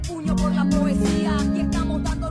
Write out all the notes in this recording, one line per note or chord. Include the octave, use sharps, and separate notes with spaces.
F#3 A#3
A#3
G#3 C#4
G#4
C#4
A#3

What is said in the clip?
puño por la poesía. Aquí estamos dando